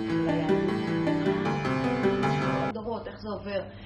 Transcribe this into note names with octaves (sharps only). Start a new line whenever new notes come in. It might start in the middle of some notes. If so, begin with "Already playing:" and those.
Already playing: A2
E3
D4
G3
A2
E3
D4
G3
D2
C3
B3
G3
D2
C3